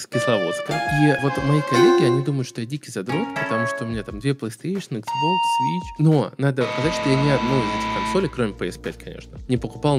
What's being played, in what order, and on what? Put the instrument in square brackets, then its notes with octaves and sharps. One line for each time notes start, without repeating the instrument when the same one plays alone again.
[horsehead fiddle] D5
[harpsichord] F5 [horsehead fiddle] G#5
[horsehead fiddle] C#4 C5
[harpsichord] F4 F#5 G5
[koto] C#4 A#4
[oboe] C#4 [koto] E4 A4
[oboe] C#5
[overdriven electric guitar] A#5
[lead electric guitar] A2 D#5